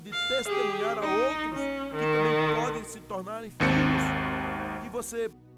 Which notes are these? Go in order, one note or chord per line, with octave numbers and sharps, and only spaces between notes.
F5
G4 G#4
D#4
C#4
D#3
G#1 D#2 C4 C#7